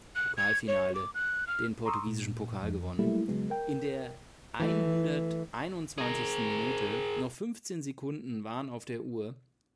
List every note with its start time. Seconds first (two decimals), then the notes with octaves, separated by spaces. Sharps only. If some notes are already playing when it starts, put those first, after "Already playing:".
0.15 F#6
0.37 G#6
0.68 C#5
0.95 D6
1.14 F#6
1.47 F6
1.86 A#5 C6 C#6 D#6 E6
2.07 A#2
2.63 F2
2.99 F#3 G3 A3 A#3 E4
3.28 C#3 F#3 G#3 B3
3.50 A#4 G5
4.60 E3 A3
5.98 G#4 A#4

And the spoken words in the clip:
Pokalfinale den portugiesischen Pokal gewonnen. In der 121. Minute, noch 15 Sekunden waren auf der Uhr,